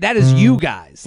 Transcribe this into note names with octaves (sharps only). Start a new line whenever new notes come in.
C3